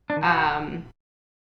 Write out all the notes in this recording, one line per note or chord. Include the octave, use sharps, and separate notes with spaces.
D4
D#3
F#4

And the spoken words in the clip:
um,